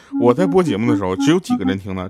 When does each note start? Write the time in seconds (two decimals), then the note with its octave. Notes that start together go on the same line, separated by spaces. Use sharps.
0.13 C#4
0.25 C4
0.38 D4
0.45 C#4
0.67 D4
0.87 D4
1.18 C#4
1.50 B3
1.65 C4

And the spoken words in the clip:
我在播节目的时候，只有几个人听呢？